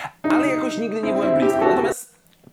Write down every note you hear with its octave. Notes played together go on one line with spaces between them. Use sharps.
D#4
C4 E4
C4 E4
E4 G4
F#4 A4